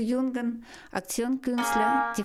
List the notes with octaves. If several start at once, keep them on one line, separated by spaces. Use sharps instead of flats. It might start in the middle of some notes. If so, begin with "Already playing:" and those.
A#3 C#4 F4 G#4